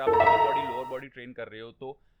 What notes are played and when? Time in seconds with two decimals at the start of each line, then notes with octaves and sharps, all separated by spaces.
0.07 A4
0.13 A#5
0.20 E5
0.27 A#5